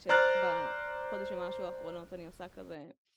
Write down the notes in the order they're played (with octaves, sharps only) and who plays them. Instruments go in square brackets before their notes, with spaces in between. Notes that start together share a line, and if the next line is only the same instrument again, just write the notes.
[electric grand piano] C5 D5 A#5 F6 F#6 A6